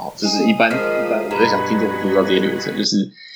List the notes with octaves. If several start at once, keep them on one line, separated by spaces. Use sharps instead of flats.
D#5 G#5 D#6
D#3 F3 G#3 A#3 F6 B6 C7
G2 B2 F#4 G#4 B4 A#5 B5